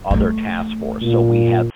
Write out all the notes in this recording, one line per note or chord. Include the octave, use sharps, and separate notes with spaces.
A3
A#2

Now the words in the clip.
other task force. So we had